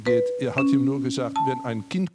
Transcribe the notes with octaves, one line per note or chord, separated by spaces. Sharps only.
B4
C#4
A5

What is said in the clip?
geht. Er hat ihm nur gesagt, wenn ein Kind